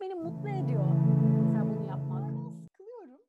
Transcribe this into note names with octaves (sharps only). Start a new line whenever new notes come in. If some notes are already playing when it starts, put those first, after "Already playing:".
C#3 E3 A3